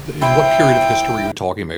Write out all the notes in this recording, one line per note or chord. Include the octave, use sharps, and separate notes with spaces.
E4 C5 G5